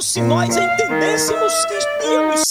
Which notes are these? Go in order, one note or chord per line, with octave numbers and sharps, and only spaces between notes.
A#2
F5
D#3
E5
D5
D#4